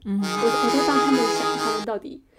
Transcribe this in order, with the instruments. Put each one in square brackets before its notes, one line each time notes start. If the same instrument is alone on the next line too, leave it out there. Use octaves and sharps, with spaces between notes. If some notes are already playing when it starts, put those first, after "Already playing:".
[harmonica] D#3 [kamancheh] G#4
[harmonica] D3
D#3
E3
D#3
E3
D#3
D#3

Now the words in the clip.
嗯哼，我我在帮他们想，他们到底